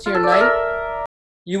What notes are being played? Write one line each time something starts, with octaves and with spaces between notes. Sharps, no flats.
F4
A4
D5
E5
A#4